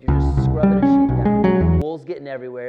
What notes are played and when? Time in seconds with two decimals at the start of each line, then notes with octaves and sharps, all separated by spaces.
0.08 C#2
0.37 C2
0.63 G3
0.82 C#4
1.09 B1
1.25 G#3
1.44 F#3
1.61 E2